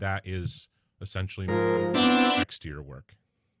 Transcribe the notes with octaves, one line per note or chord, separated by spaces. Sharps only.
G#2 F3 A#4
B3 C4 D4 E4